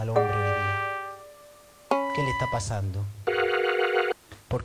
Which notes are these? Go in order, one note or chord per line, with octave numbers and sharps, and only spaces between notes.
G4 G#4 D5 F#5
C#4 B5
F#4 G#4 A#4 B4 F5 F#5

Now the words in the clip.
al hombre hoy día? ¿Qué le está pasando? ¿Por